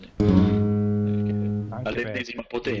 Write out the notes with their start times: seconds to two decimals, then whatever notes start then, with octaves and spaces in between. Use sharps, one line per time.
0.20 G#2
0.28 F#2
0.37 G#2